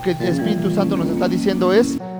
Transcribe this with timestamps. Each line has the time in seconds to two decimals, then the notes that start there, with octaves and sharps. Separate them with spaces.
0.10 E3
0.20 A#2 F3
0.31 C#3
0.38 A#2 E3 G3
0.58 A#2 E3 G3
0.77 A3 C#4
0.88 E2
0.97 F2 G3 A#3
1.17 A#3
1.23 A3 C#4
1.48 A#3 D4
1.74 C#4 E4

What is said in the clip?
que el Espíritu Santo nos está diciendo es,